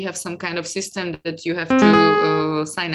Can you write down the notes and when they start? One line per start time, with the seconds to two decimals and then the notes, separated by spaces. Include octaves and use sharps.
1.70 C4
1.82 G#3
1.93 G#4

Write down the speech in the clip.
have some kind of system that you have to uh, sign